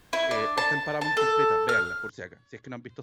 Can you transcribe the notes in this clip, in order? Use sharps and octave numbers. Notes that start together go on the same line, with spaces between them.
E4
D4
A5
A5
A4
F6